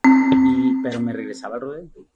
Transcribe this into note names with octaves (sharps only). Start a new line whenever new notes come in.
C4